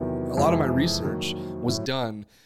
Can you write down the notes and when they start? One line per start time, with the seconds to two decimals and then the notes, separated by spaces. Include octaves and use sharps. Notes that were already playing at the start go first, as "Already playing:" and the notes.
Already playing: E2 C3 D#3 F#3 B3
0.37 F2 C3 E3 G#3
1.03 D#3 F#3 A#3
1.68 A2 F#3